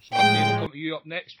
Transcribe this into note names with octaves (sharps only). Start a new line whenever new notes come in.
A2 F3 G#3 G5